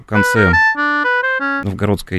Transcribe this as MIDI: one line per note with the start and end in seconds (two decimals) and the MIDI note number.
0.14 0.33 71
0.36 0.50 70
0.53 0.70 81
0.77 1.01 62
1.04 1.21 71
1.23 1.40 72
1.40 1.59 61